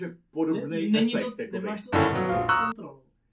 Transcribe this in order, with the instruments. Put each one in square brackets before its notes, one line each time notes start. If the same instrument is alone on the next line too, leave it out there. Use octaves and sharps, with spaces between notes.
[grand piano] G2 D3 D#3 F3 C#4 E4
B2 F#3
A#1 F4
A#5 C#6 D#6 E6 F#6